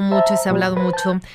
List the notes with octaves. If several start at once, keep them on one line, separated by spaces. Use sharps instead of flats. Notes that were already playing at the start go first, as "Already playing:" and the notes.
C5 E5 A5 A#5
A#2 G3
E2
B4 C5
A5 G6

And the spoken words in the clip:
mucho y se ha hablado mucho